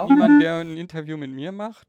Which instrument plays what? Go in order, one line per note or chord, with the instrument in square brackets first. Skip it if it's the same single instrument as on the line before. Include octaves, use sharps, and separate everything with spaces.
[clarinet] C#4
D4
A3
D4